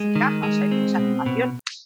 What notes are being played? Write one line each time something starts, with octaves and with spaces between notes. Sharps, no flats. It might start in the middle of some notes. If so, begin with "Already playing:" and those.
Already playing: G#3
D#3
G#3
C4
B2
B2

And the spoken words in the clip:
en caja. O sea, tu insatisfacción